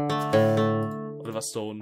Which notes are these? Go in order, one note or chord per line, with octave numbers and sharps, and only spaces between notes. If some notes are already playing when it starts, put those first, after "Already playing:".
Already playing: D3
A3
A2
A3